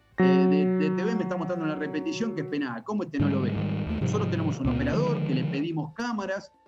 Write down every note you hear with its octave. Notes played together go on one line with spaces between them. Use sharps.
F#3 A#6
G#2 D3 G3 G#3
G#2 D#3 G3
D#2 A3
G#2 C3 F3 G3
C#2 A#2 B3
D3 D#3 F3 G#3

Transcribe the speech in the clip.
eh, de, de TV me está mostrando una repetición que es penal. ¿Cómo este no lo ve? Nosotros tenemos un operador que le pedimos cámaras,